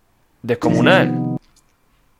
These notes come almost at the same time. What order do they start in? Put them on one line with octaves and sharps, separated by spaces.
D#4 F3 C3 B3 D#3